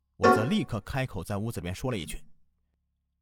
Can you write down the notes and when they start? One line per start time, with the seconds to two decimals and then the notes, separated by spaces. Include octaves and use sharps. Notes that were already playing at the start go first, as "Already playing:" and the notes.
0.24 C#4 F#4 A4 A#4 C5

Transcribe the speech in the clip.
我则立刻开口在屋子里面说了一句